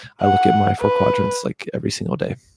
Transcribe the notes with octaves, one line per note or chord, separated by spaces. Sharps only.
F#5
B4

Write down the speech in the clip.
i look at my four quadrants like every single day